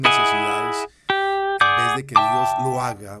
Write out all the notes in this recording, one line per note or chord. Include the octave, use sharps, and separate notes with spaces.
E4 G#4 D#5 F#5 G#5
G4
G#4 D5 F#5 D6 G6
E5 G5 A5 D6